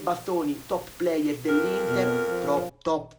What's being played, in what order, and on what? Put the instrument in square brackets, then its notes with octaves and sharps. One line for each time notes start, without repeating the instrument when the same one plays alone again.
[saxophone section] F2 A#4
[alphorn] B2
F3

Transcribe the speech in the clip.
Bastoni, top player dell'Inter, top